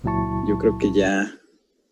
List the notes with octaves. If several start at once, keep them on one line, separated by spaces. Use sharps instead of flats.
C#2 A#2 F#3 E4 A5 C#6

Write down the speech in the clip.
yo creo que ya